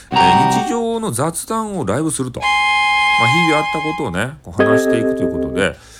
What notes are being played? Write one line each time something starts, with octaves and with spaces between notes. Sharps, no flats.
C2 F#4 G4 A#5
G#5 C6
C4 G4 A4 D#5 G#6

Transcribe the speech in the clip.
えー、日常の雑談をライブすると。まあ、日々あったことをね、こう話していくということで、